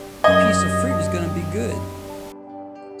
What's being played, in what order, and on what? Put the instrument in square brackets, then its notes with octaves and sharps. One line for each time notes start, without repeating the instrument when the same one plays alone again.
[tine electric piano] F#2 G#6 [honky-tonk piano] D#5